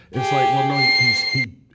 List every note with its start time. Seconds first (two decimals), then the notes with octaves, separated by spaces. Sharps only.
0.16 G4 G#4
0.73 C7